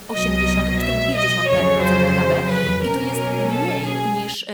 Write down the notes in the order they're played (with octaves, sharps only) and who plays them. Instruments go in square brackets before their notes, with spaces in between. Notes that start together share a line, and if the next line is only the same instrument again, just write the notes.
[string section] C2 B2 F#3 D#5
E5
D#5
F2 C#3 F#3 C#5
C5
B4
B2 F#3 A#3 C#4 A#4
A4
G#4